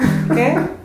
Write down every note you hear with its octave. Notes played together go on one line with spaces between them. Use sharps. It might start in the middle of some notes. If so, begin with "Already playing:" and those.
D#3 G3 A#3 D4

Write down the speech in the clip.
¿Qué?